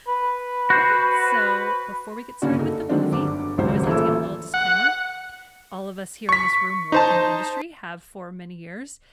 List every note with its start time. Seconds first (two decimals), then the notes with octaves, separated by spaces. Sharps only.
0.08 B4
0.70 F#4 C5
2.42 G2 C#3 A#3 C#4 D4 F#4
2.59 D#4 A4
2.89 D3 D#3 F#3 G#3 C4 D4
3.12 G1 D3 D6
3.57 D#1 G#1 C#2 F#3 C5
3.87 A1 A#2 E3 A4 E6
4.54 F#5
6.29 C#6 B6
6.92 D#4 C5 A5